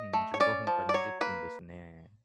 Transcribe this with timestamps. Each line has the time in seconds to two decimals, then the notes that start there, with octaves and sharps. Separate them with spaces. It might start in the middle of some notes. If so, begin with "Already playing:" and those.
Already playing: D#5
0.13 A3
0.34 C#5
0.40 C#4 D5
0.67 F3
0.89 D5
0.94 F#3 C#5
1.21 A#3 B4